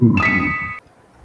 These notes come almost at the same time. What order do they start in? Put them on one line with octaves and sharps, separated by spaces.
E7 D#6 B6 C#7